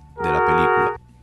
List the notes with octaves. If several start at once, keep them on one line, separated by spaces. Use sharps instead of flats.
F#4 G#4 A#4